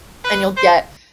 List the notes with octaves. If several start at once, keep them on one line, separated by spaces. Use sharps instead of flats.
B4
C5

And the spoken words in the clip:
and you'll get